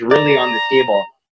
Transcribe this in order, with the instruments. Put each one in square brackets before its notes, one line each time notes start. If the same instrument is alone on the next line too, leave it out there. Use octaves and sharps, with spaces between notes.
[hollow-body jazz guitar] D5 [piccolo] A#5